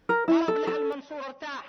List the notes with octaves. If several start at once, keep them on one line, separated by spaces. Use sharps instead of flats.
A#4
E4
A4
A4